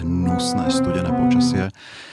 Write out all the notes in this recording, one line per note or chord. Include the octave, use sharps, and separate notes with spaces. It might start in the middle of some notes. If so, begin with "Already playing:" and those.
Already playing: F2 C3
B3
E2 C3 C4
B3